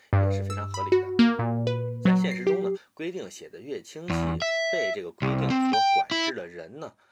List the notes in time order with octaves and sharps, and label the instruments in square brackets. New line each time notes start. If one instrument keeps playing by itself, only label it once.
[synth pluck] G2
E6
B5
F#4
A#3
A#2
B4
F#3
C7
G4
[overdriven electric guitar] E2
E5
C2
C4
G5
E4